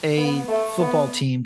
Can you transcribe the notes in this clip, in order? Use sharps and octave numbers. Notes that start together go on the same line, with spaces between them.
B3
A3
B3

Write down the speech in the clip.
a football team